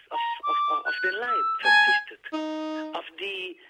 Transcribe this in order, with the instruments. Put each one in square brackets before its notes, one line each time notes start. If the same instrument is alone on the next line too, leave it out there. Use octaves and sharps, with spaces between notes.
[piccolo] A#5
D6
F#6
E6
[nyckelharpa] G#5 [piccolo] A5
[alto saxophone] D#4